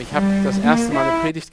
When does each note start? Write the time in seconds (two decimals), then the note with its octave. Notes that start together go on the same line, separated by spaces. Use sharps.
0.14 G3
0.63 A#3
0.93 E4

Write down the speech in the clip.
ich habe das erste Mal eine Predigt